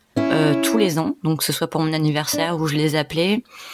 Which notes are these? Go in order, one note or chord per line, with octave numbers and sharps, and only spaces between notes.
C#4 E4
D4